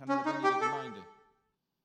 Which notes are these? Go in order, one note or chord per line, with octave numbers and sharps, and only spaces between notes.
C#4
D#4
G4
A4